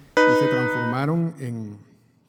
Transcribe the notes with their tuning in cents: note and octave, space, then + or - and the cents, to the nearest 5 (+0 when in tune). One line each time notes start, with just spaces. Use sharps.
D#4 -10 B4 +0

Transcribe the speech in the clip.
y se transformaron en